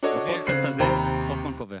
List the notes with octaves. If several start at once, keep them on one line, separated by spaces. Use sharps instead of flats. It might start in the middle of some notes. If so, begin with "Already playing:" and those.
D4 F#4 A4 C#5 D#5
C#3 C4 F#6 C7
D#2 C3 C5 G5 A#5 B5